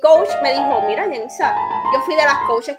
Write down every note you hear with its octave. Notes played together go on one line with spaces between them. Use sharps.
D5 E5
D#5 F5
A5
G#5
G5 A5
G#5 A#5
A5 B5
A5 B5
A#5 C6
A5
A#5
B5
C6